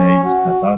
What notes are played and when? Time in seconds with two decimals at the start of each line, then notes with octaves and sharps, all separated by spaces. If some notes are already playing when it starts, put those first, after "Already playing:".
Already playing: C#4
0.24 F#4